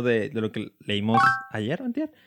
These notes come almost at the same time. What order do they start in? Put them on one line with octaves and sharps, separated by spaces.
G5 C#6 F#6 E6 G6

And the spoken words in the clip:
De, de lo que leímos ayer, ¿o antier?